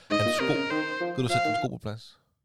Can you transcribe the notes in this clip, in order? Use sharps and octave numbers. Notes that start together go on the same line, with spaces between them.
G#2 D#5
A#2
C3 A#4
C#3
D#3 C5
F3
F3 F5
D#3